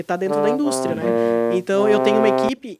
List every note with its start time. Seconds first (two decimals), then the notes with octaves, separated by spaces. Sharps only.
0.26 D3
0.64 C3
1.01 A#2
1.75 C3